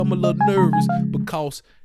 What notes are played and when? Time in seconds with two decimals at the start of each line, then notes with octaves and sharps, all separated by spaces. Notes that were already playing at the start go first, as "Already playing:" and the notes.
Already playing: C#3 G#3
0.24 D#5
0.41 G#5
0.57 C#3 F3 G#3 A#5
0.73 G#5
0.89 F5